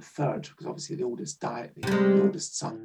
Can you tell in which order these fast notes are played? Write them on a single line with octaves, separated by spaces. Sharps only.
C3 G3 G#3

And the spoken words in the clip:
third, because obviously the oldest died, the, the oldest son